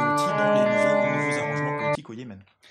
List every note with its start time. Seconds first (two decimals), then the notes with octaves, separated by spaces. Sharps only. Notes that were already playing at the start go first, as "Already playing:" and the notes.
Already playing: D3 D4
0.29 G#3
0.66 D4
1.04 D3
1.42 D3
1.79 D4